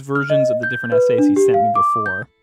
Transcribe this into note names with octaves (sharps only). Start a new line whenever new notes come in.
F6
D#5
G6
B4
D4
G4
F5
D6
G6